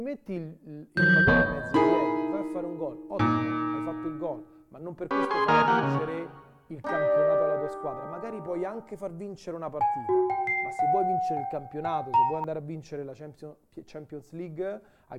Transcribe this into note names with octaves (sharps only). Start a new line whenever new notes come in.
D#3 F3 F#3 G6
F1 F3 B3 B4 C#5 D#5
D#4 E4 G#4 A#4 B5
A#2 D#4
C#4 G4 B4
G#4 C6
D#3 A#3 A#4 D#5 G#5 F6
A#3 G4 F#5
C#3
D4 D#4 G4
G#5
F#4
G5
C7
F#5
G5
G5
A#5